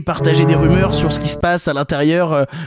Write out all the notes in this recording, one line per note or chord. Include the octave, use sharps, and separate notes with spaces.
C#3 E3
B1 A2
D3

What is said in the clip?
partager des rumeurs sur ce qui se passe à l'intérieur euh,